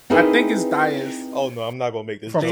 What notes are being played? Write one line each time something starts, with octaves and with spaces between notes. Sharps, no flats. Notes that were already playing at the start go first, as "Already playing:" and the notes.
C4 D#4 E4 G#4 A#4 B4